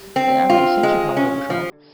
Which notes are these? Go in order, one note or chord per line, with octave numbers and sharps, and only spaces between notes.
C4
F4
G#3
C#4
F3